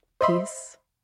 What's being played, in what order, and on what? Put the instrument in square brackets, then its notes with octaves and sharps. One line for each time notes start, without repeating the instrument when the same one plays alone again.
[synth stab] C5 D#5 E5 B5 C6